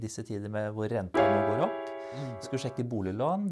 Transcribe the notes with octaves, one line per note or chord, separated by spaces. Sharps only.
E4 G4 G#4 C#5 F5